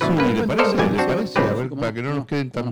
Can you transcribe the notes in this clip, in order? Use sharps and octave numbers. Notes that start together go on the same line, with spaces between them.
D2 B2 E3 B4
G2 A#3 B4
A4 A#4 C5 D5 D#5 F5
A#1 F2 B2 G4 G#5
C4 D4 F#4 A5
C#2 A2 C4 G4 B4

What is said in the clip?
Sí, Ah, ¿le cuenta, parece? cuenta, ¿Le parece? A ver, para que no nos queden tan no.